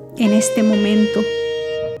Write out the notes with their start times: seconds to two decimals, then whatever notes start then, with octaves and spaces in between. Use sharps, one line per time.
0.24 C5
0.73 A#4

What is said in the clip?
en este momento.